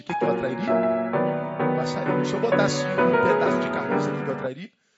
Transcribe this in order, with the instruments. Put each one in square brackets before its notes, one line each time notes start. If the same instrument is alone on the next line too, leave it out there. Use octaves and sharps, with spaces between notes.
[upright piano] G#5
A#2 F#3 A#3
A#2 F#3 A#3 E5
E5
D#3 F#3 B3 D5
D#3 F#3 B3
D3 F#3 B3
D3 F#3 B3 C#5
A2 F#3 B3 B4
A#4
G#4
A2 F#3 B3
D3 G3 A#3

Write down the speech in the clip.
O que, que eu atrairia? Passarinho. Se eu botasse um pedaço de carniça, o que, eu atrairia?